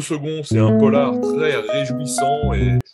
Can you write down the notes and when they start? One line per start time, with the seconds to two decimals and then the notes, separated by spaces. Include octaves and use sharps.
0.51 A2
0.68 A3
0.96 B3
1.23 G#4
1.69 D#5
1.90 B3
2.18 F5
2.43 C2
2.61 B2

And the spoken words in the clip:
second, c'est un polar très réjouissant et,